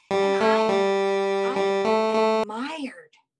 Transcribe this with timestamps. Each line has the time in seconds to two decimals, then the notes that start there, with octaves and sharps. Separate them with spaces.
0.11 G3
0.40 A3
0.69 G3
1.55 G3
1.85 A3
2.14 A3